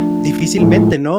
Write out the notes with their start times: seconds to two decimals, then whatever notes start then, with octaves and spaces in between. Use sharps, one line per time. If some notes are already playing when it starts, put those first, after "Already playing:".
Already playing: F3 A3 D4
0.58 A2 F3 G#3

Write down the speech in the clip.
difícilmente, ¿no?